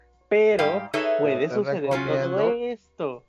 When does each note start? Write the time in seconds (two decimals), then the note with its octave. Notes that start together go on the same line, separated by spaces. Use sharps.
0.59 G#2 G3 G4 F5 G5
0.94 D#4 G#4 A4 B4 C#5 E5
1.91 F#3 C#4 F4